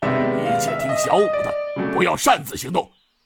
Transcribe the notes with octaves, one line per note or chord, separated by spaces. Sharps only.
C3 D#3 G#3 B3 D4 E5
F5
E5
E5
D#5
D#5
D#5
D5
C#3 F#3 A3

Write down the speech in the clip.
一切听小五的，不要擅自行动。